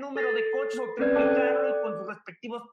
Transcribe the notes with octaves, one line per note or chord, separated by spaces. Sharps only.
A4 A6 A#6 C7
C4 C#4 B4 D5 G#6
A4 D5 G5 A5 D6 F#6